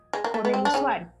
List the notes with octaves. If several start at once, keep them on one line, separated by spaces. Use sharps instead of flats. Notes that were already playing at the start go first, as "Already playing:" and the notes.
G#3
A#3
A3
B3
C4
D4
C#3 C#4